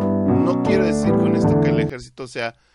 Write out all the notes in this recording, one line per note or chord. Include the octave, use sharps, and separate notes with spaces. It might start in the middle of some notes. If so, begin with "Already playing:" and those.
Already playing: G2 B3 E4
B2 F#3 C#4
D2 D3 A3 D4
A2 E3 G3 B3
E2 D3 A3 D4